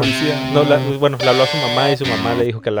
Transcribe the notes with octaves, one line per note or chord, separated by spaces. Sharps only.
C3
D5 F#5
F#2